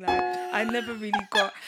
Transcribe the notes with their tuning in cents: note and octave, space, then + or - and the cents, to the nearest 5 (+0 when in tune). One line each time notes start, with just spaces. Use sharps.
F#4 -40 G#5 +40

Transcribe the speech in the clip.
Like I never really got.